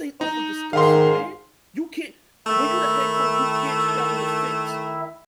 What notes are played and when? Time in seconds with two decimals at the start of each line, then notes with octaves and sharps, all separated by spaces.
0.21 D#4
0.73 G#2 D#3 F5 C6
2.46 D#3 A3 E4 E5